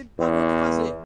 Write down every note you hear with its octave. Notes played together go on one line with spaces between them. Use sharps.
E2